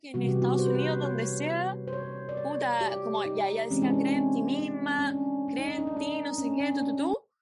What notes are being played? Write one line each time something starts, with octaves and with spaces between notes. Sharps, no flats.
C3 E3 G3 B3 F#4
G4
F#4
C5
B4
C5
C#5
C5
C#5
D5
C#5
G4
D#4
E3 G#3 C4 C#4
D4
C#4
C4
C#4
C#4
D4
D4
D#4
D4
D#4
D4
D#4
D4
C#4
D4
C#4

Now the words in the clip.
en Estados Unidos, donde sea, puta, como ya ella decía, cree en ti misma, cree en ti, no sé qué, tú, tú, tú.